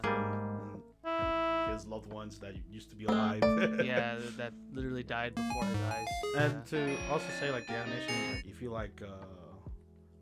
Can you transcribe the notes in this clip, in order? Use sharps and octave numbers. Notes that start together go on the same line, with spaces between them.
G#2 G3 A#3 G#4
E4
G#3 A3 C4
A3 D5
A#3
G#5
G3
G#2
G#5
F5
G#4
B2
A3 F4
F3 D4 C#5 D#7
A6
A#3 G4
C3 D#4
A#2 C4 G#4 A#6 C#7 F7